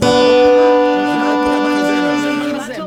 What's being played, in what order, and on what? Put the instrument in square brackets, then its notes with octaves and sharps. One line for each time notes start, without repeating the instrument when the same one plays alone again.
[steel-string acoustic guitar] B3 [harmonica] D4